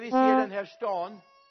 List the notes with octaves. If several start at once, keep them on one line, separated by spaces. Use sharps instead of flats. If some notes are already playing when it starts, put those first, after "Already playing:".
C4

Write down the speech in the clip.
vi ser den här stan